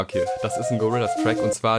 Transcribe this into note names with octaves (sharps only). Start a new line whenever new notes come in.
C5
F#5
C5
F5
D#5
A4
F#5
F5
D#4
C5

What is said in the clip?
okay, das ist ein Gorillas-Track und zwar